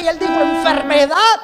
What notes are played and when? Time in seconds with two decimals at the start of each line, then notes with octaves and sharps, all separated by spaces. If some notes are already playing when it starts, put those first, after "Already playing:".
0.19 E4 G5
0.66 C#4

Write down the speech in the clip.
Y él dijo, enfermedad